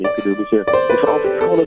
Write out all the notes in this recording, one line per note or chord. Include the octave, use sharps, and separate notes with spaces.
D5
D5
C5
B4
A4
G4
A4